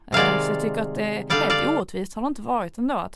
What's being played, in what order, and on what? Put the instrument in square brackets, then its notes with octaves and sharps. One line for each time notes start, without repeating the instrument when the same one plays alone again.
[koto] C3 D#3 G#3 D5 F5
D3 G3 D5 F5
D5 F5